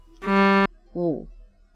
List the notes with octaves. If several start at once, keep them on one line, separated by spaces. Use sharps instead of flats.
G3